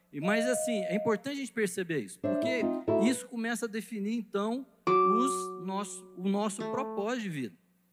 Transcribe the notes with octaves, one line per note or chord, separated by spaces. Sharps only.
D#5 F5
D4 C5 C#5 E5
E4 A#4
C4 D#4 F4
D2 D#4 E4 F#4 A4 F#5
B4
F#3 D6
A3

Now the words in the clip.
Mas assim, é importante a gente perceber isso, porque isso começa a definir então os nosso, o nosso propósito de vida.